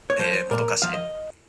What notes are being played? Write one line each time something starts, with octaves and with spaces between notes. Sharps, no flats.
C#5
F3 C5
A#2 A#4
F3 F5
D#5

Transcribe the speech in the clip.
えー、もどかしい。